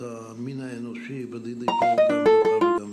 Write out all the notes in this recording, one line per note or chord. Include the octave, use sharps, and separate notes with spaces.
A#5
F5
D#5
D4
A4
A4
F4